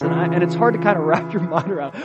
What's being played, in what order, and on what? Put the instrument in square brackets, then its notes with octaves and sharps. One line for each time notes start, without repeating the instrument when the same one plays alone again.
[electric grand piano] C#3 E3 [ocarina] F4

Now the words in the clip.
And, I, and it's hard to kind of wrap your mind around.